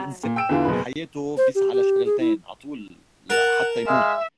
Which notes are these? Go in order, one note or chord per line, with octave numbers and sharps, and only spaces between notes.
A#2
G5 E6 D7 E7
E2 D3 E3 F4
F#1 B2 B4
C5
G4
G4
G#4
E4
A#4 F#5 A5
G#3 E5 F5